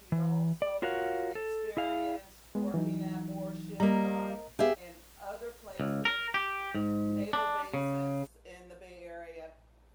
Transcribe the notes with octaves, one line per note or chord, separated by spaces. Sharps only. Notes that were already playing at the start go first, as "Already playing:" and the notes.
E3
D5
F4 F#4 A#4 C#5 F5 F#5
A4
E4 G#4 F5
G#3 B3
E3 F#3 D#4
G3 A#3 A#4 D#5 A#5
B3 G4 G#4 E5 F5
C#2
A#4
G4
G#2
D4
C#3